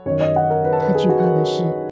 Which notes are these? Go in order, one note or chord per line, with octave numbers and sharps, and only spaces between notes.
F#2 D#3 C#5
D#5
F#5
A#4
B4
B4
G#4
F#4
A#4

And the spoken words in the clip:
他惧怕的是，